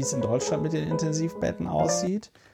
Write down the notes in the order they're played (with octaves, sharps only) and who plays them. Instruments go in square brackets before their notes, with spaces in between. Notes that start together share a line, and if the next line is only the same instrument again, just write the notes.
[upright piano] G#3 B4
C#5
B4
G#4
G#3 A4
G#3 B4
G#3
F3 F5
D5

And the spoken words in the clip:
es in Deutschland mit den Intensivbetten aussieht.